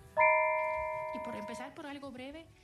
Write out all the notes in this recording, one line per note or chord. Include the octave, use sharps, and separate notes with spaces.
D#5 A#5 B5 A6 C7 D7